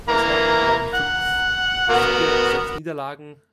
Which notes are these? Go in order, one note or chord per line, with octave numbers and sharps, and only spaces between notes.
E3 A#3 A#5
F#5
B3 F#4 A#4